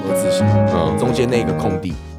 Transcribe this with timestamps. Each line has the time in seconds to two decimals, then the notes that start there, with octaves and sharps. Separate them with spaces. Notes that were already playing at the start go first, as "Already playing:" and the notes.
Already playing: C#4
0.09 F#3
0.25 F#3
0.40 G#2
0.54 F#3
0.70 G#3
0.86 D#3
1.02 D#2
1.17 D#2
1.33 D#2
1.48 D#3
1.63 D#3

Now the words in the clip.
字形嘛？嗯中间那个空地